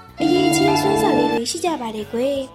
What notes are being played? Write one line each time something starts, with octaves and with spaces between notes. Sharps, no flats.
D3 F5
E4
D3
E4 A5
A3
D3
D4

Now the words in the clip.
အရေးချင်းစွမ်းစာလေးတွေရှိကြပါတယ်ကွယ်